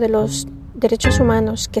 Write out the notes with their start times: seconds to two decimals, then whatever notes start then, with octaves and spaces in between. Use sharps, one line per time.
0.21 C#3
1.04 G1 D#2 C4 G#4 C5 A5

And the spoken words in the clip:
de los derechos humanos que